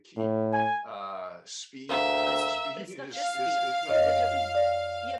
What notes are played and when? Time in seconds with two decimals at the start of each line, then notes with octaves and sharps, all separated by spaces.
0.17 A2
0.53 G#5
1.89 D2 A#4 E5 F5 A#5
3.14 F5
3.89 F2 C#5 D#5
4.55 D5